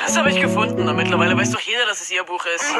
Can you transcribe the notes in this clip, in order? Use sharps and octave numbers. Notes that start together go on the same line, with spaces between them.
A3 C#5
F#3 C#5
A2
B3
A2 F#4
F#3
A2
B2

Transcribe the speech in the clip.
Das habe ich gefunden und mittlerweile weiß doch jeder, dass es ihr Buch ist.